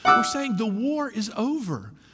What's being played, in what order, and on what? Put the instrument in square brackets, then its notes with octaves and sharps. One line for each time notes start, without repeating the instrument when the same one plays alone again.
[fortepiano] F#5 D6 E6 F#6